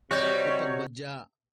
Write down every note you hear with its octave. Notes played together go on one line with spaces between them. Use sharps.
C3 G3 F#4 C#5 D#5 G6